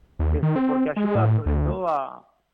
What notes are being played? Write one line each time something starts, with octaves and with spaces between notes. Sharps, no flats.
D#2
D#3
C4
G#3
A2
D2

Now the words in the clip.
este, porque ayuda sobre todo a,